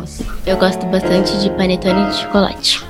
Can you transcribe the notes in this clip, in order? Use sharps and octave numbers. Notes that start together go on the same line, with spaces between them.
F#3 A3
D#3 F3 G#3
D#4 E5 F5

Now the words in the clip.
Assim. Eu gosto bastante de panetone de chocolate.